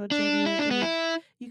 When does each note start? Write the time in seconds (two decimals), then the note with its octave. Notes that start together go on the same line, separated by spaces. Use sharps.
0.11 D4
0.46 E4
0.59 D4
0.71 B3
0.82 E4